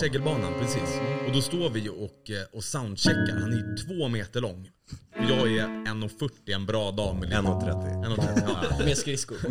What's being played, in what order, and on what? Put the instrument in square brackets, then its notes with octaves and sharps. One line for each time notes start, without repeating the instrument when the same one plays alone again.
[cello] C#3 C4
[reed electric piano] F#2 A2 D#4 F#6 G#6
[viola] A3 E4
[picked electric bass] D#1
F#2
G#2
C#2